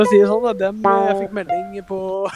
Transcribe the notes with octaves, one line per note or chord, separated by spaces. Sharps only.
B4
G3
F5